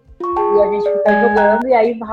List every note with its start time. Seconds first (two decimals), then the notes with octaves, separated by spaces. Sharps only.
0.20 F4 C#6
0.36 G#4 G5 A5
0.86 D5
1.06 G#3 G#5 G#6
1.36 G5 A#5 F#6